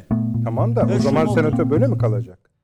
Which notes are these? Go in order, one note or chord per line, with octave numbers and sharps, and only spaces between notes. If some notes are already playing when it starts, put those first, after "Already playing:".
A#2 A3 B3
A#2
A#2
A#2 A3 B3
A3 B3
A#2
C4
A3 B3
A#2
A3 B3
A#2 A#3 C4
A#2
A#2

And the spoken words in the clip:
ki- tamam da o Herschel zaman senato böyle mi kalacak?